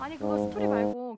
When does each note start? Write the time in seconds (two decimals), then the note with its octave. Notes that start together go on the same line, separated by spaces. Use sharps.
0.21 G#2
0.57 G#2